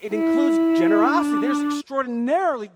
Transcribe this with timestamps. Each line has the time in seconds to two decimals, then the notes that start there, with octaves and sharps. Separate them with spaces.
0.11 E4
1.04 D4